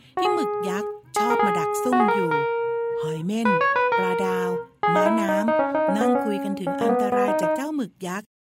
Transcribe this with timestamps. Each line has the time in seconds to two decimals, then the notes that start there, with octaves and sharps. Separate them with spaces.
0.17 F#4
0.25 G#4
1.16 G#4
1.30 A#4
1.39 G#4
1.92 F#4
2.00 G#4
2.08 A#4
2.31 A#4
3.45 B4
3.61 C#5
3.76 B4
3.92 A#4
4.83 G#4
4.96 D#4
5.06 E4
5.29 D#4
5.48 D#4
5.59 C#4
5.75 D#4
5.88 C#4
6.01 B3
6.15 C#4
6.67 C#4
6.81 A#3
6.89 B3
7.12 B3
7.28 D#4
7.43 D#4